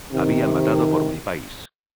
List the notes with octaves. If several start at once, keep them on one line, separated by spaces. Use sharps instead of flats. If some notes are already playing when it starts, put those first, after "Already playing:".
C3 D#3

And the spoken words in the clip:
Había matado por mi país.